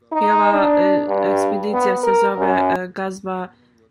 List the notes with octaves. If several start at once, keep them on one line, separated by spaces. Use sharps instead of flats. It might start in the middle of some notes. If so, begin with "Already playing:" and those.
D#4
D4
G2
B3
A#4
F#2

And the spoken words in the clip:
I ova uh, ekspedicija se zove uh, Gazba